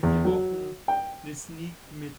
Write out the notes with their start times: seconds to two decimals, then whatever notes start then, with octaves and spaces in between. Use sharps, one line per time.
0.03 E2
0.25 F#3
0.88 G5